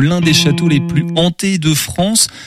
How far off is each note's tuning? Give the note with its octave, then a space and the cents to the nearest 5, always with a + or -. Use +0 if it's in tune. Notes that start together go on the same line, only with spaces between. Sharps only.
F3 -45